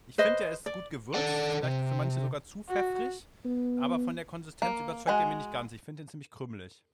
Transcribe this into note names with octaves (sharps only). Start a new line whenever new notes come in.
B4 C5 D#5
D5
D#3 A4 D5 F#5
C3
F#4
B3
A#3
G#3 F#4 G#5